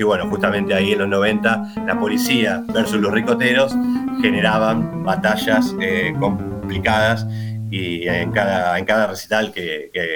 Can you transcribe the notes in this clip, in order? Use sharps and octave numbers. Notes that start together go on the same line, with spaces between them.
G#3
G3
G#3
G3
G3
G3
G#3
A3
A#3
B3
A#3
A3
A#3
G#3
G3
G#3
A#3
B3
B3
C4
C4
B3
F3
E3
D#3
E3
E3
F#3
G3
A3
C4
B3
G3
A3
G#3
D#3
C#3
G#2
G2
G#2
G2
F#2
G#2
A2
A#2
A2
A#2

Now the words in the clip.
y bueno, justamente ahí en los 90, la policía versus los ricoteros generaban batallas complicadas y en cada, en cada recital que,